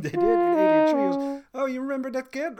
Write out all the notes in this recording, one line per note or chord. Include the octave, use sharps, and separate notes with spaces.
F4
D#4
C#4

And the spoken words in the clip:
they did in Alien Three was, oh, you remember that kid?